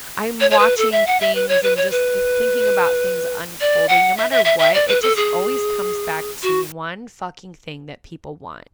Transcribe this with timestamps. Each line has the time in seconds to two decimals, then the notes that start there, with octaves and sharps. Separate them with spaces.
0.40 C#5
0.51 C#5
0.59 B4
0.77 A4
0.92 E5
1.07 F#5
1.21 E5
1.35 B4
1.48 C#5
1.63 B4
1.77 C#5
1.91 B4
3.61 D5
3.89 F#5
4.18 E5
4.31 E5
4.45 E5
4.59 E5
4.74 D5
4.88 B4
5.02 A4
5.16 G#4
6.43 F#4